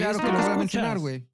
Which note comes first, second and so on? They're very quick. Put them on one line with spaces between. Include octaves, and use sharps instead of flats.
D#4 F4 F#4 A#4 D4